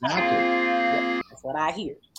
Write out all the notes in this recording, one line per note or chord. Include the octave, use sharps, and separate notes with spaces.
A#3 C4 F4 G#4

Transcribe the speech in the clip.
no time. Exactly. Yep. That's what I hear.